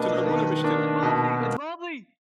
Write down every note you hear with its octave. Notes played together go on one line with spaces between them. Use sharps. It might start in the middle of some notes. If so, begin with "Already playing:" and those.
Already playing: B2 A#3 D4 B4 D#5
D#3
A#3 D4
B2
A#3